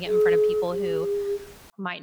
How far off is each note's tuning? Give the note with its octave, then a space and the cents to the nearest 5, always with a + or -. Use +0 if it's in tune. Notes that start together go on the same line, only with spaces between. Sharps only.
G#4 +40
G#4 -45